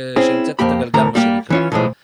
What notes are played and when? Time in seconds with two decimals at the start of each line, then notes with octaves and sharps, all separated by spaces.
0.16 C4 C#4 E4 G#4
0.59 F2 A#3 G4 B5
0.94 D2 A2 E3 A#4 A#5
1.15 G3 A#3 G4
1.50 E3 C#4 F4
1.72 B1 A2 E3 F3 G#3